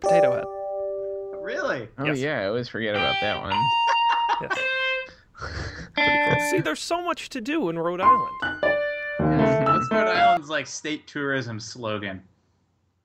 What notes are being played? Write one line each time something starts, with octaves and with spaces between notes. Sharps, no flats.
G4 D5
G4
A#5
C5
D4
C6
F#6
D5
D#2
A3
E6
A3
F5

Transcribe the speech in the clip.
Potato Head. Really? Oh, Yes. yeah. I always forget about that one. Yes. Pretty close. See, there's so much to do in Rhode Island. Yes. Mhm. What's Rhode Island's like state tourism slogan?